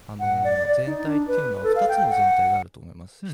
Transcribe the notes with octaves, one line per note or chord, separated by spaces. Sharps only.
F#5
D5
D5
D#4
D4
B4
A4
F5
G5
F#5